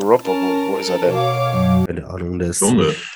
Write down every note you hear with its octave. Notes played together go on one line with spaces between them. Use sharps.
C#4 A#4 A5
A4 A#4
B2 C#5 F5 D6
F#2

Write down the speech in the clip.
Rup, wo, wo ist er denn? Keine Ahnung, der ist, Junge.